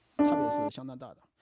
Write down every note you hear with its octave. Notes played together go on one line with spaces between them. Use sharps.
D4